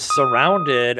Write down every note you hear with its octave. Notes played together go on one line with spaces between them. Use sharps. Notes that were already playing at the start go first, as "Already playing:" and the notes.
D#6